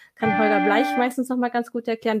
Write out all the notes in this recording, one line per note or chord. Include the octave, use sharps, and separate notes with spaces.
D4 G5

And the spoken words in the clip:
kann Holger Bleich meistens noch mal ganz gut erklären.